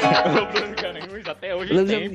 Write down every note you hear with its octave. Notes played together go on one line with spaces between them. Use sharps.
A3 C#4 B4 D#5 F#5 G#5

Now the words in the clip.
Lobisomem de Garanhuns até hoje Lembra tem.